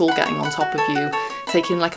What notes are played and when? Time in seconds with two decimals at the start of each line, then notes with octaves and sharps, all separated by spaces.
0.08 F#5 B5
0.26 C#5
0.43 F#5 B5
0.61 F#4
0.78 A4 C#5
0.95 F#4
1.12 A4 C#5
1.30 C#5
1.47 E5 B5
1.63 C#5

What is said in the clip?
all getting on top of you taking like